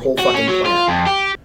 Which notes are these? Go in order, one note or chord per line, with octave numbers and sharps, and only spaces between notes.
F#4
C#4
F#3
F4
F2
G4